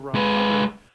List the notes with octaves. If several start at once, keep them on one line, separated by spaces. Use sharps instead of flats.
G#3 B4